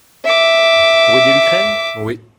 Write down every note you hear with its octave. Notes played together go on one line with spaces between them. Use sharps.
E5 D6